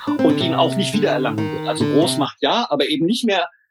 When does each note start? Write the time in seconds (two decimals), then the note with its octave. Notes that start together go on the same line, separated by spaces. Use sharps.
0.07 D4
0.19 C4
0.29 D3
0.41 C3
0.93 D3
1.38 D#3
1.81 D3
2.02 C3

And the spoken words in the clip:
und ihn auch nicht wiedererlangen wird. Also Großmacht ja, aber eben nicht mehr